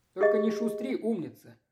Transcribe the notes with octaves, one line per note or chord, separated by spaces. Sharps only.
G4 G#4 D#5